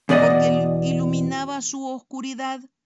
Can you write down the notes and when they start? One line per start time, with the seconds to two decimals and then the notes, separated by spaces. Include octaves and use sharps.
0.09 E2 B2 D5 D#5